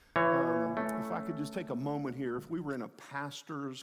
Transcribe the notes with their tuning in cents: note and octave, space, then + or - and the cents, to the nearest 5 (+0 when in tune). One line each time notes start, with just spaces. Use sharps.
E3 +20 C#5 +0
A3 +0 C#4 +0